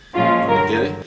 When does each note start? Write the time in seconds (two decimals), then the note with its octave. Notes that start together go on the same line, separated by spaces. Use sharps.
0.15 A#2 F3 G#3 C#4 F4
0.48 G2 D3 F#3 A#4